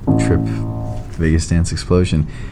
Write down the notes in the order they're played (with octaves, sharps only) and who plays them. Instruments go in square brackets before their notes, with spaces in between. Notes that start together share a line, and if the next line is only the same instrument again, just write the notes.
[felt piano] A1